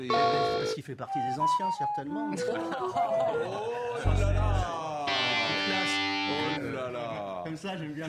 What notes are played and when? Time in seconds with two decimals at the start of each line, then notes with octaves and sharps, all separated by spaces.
0.10 A4 B4 F5 C#6
1.07 G5
1.39 B5
1.60 A#5
1.77 G#5
2.06 D4
2.36 B4
2.54 E4
2.79 F#4
2.93 F5
3.08 E5
3.32 A#4
4.05 F#1
5.08 D4 G4